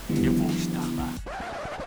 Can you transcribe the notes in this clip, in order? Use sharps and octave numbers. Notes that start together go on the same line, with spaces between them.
D3 D#3 F3 G3 B3 E4